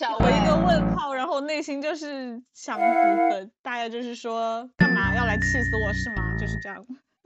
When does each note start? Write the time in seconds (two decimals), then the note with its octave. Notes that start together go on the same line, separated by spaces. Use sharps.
0.19 A1 F#3
2.75 E4 A#4 F5 F#5
4.81 F3 F#3 A#3 A6
5.03 B1 F#2
5.42 A#6
6.17 A1